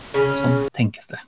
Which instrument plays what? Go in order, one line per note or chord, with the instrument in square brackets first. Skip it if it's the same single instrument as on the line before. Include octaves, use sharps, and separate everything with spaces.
[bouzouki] C#3 C#4